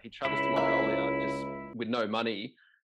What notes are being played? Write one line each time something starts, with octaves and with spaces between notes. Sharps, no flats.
C#2 E4 B5
A#3 A#4 E5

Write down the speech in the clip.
He travels to Mongolia just with no money,